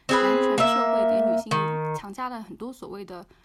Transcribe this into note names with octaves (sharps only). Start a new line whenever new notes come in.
C4 G#4 B4
A#3 E5
D#3